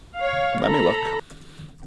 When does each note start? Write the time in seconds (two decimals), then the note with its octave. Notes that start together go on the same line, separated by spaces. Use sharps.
0.16 C#5 F5
0.65 A4 A#5 B5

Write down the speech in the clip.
Let me look.